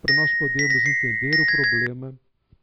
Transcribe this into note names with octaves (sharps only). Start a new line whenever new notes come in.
A#6
B6
A#6
C7
A#6
G#6
G#6